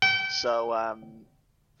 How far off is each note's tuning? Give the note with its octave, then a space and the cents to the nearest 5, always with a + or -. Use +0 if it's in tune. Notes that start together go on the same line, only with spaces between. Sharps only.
G5 -35